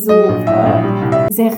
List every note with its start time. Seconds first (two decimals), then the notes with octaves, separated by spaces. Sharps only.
0.09 F#3 D#5
0.29 A#1
0.47 A2 E5
0.66 A#1
0.83 G3
1.02 C2
1.12 E5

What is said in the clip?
so äh, sehr